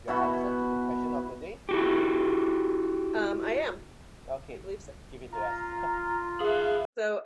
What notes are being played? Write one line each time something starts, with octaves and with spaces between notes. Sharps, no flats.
B2 E4 F#4
E4 F#4 G4
F4 A#5
G#4 E5 F5